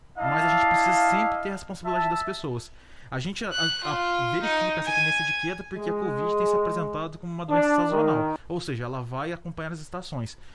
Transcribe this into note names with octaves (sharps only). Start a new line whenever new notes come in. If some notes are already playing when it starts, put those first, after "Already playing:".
D4 E4 D#5 F5 A5
E5 A5
F#6
F4
D#4
G#5
G#3
D4
D#3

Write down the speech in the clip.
mas a gente precisa sempre ter a responsabilidade das pessoas. A gente a, a, verifica essa tendência de queda porque a Covid tem se apresentado como uma doença sazonal, ou seja, ela vai acompanhar as estações.